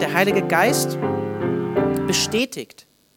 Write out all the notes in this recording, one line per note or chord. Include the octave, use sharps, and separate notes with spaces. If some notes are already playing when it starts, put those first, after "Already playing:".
Already playing: D3 G3 D4 F4
D3 F3 C4
D3 F3 C4 G4
G#2 F3 C4 G4
C3 F3 G#3
F2 D3 G3 D4 G4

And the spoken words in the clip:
Der Heilige Geist bestätigt,